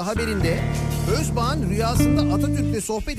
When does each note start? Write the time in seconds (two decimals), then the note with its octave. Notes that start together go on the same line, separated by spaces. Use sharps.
0.16 D#2
0.40 D1 A#2
1.95 G#1 D4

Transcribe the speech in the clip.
haberinde Özbağ'ın rüyasında Atatürk'le sohbet